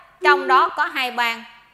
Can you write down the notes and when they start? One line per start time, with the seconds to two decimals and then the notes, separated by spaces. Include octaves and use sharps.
0.22 F#4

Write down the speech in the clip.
trong đó có hai bang.